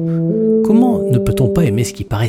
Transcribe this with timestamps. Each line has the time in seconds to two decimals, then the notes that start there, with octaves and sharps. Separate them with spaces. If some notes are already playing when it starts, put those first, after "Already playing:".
Already playing: E3
0.31 A3
0.70 G3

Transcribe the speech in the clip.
Comment ne peut-on pas aimer ce qui paraît